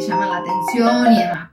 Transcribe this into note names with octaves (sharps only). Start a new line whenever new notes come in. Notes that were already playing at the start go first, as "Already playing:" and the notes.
Already playing: D#4 G4 C5
A#5
C6
A#5
G5
D#5
F5
D5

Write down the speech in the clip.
llaman la atención y demás.